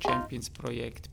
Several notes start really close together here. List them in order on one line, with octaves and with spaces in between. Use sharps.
G#4 F4 D#4